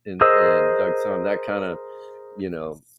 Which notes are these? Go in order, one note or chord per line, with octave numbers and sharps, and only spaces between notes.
G#4 A#4 C5 D#5 E6